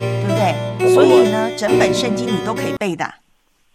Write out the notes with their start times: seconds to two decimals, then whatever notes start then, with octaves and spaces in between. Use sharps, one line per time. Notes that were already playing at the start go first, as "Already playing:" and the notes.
Already playing: A#1 A#2 G3
0.29 E4
0.36 D4
0.80 F#4
1.09 F#4
1.17 E4
1.24 D4
1.68 B1 A#2 G3 F#4
2.27 B3
2.56 C#4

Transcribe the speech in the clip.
对不对？所以呢，整本圣经你都可以背的。